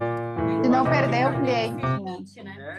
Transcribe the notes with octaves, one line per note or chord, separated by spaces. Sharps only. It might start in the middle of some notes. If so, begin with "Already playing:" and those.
Already playing: A#2 D5
A2 E3
C3 E3 D#5
A#2
C3